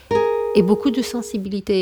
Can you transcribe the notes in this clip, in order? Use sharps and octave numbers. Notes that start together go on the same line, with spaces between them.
G#4 A#4